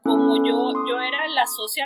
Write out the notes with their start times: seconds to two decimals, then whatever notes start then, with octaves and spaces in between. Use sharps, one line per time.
0.05 B3 C#4 E4 A4 F#6
0.75 C6 D6 D#6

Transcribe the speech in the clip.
como yo, yo era la socia